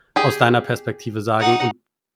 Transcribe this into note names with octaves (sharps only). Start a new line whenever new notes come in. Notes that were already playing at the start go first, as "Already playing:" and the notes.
G4 G#4
D#4 F#5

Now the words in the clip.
aus deiner Perspektive sagen und